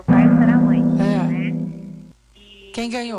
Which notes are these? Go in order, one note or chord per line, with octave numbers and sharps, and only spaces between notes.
E3 G3 A#3 B3